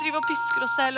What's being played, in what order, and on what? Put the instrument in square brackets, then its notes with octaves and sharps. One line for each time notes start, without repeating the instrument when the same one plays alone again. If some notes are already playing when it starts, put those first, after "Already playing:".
Already playing: [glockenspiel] A#5
F6
F6